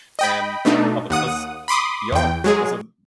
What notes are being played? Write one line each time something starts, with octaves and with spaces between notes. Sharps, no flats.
D#5 G5 B5
B2 A3 D4 D#4
D#2 F#5 D#6
B5 C6 D6 D#6
E2 G5
F#3 G#3 G#4